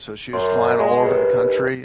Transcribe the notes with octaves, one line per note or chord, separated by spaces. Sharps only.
F#2 C6
G#3
F#2 G4 B4
D#2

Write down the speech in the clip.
so she was flying all over the country